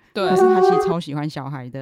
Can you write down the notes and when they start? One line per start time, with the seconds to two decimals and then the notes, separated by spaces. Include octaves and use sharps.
0.20 F#4
0.37 G4
0.41 F#4
0.62 G4
0.73 G#4